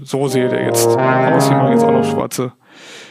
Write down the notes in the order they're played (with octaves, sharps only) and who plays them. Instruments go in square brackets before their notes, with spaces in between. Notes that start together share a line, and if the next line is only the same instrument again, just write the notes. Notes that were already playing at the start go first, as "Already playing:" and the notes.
[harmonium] G3 C4 D#4 G4
[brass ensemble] A#2
[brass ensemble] C3 [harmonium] D#3 G#3 C#4 G4
[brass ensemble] C#3
[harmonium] G#2 D#3 G3 C#4 G#4 [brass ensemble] A#3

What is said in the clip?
So sehe der jetzt aus. Hier mache ich jetzt auch noch schwarze